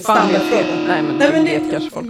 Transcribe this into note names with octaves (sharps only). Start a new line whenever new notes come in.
D#4 F4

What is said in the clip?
Standardfrågor. det? Nej men Nej, det men vet det- kanske folk.